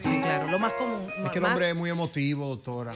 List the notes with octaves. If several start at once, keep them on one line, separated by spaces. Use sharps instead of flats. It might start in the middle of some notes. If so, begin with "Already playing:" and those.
D#3 C4 A4 C#5
C#4 F#4 A4
G#5 B5
F4 A#4 C#5 E5 F5
D#5
B4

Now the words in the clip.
Sí, claro. Lo más común. Es que el más- hombre es muy emotivo, doctora.